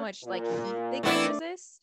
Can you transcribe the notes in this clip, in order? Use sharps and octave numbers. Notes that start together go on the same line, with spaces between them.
A#2
E3 A3 B3 C4 D4 E4 A#4 B4